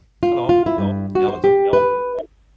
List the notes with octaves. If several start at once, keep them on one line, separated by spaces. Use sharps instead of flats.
F4
F4
E4
G2
F#4
C5
G4
B4